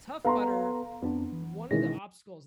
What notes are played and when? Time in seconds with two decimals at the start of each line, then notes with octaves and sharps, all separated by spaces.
0.25 B3 A4 B4 F5 A#5 C6
1.02 F2 B3 C4 D4
1.32 E3
1.71 B2 D#3 E3 G#3 C#4 A#6